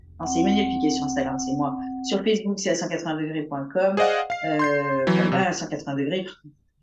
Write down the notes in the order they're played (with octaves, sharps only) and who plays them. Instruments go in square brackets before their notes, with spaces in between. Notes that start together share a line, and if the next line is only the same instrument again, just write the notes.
[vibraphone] C4 F#5
[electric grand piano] G#4 C5 D5 D#5 F5 F#5
F5 C7
C6 G6 C7
E3 F#3
C3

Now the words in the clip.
Non, c'est Emmanuel Piquet sur Instagram, c'est moi. Sur Facebook, c'est à 180 degrés.com. Euh, voilà, à 180 degrés.